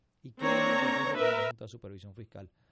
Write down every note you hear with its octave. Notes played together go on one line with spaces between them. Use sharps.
A#3 C4 D4 C#5 A#5
A#4 B4 E5